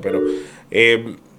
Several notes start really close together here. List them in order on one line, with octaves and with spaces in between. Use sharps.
A#4 A4 D4 F#4